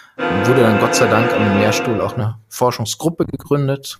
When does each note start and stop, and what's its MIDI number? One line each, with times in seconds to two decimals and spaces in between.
0.20 2.20 46
0.20 2.20 50
0.20 2.20 51
0.20 2.20 53
0.20 2.20 59
0.20 2.20 60